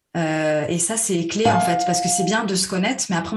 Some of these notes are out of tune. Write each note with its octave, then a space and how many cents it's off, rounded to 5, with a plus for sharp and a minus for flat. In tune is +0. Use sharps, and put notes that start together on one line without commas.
F5 +25 G#5 +45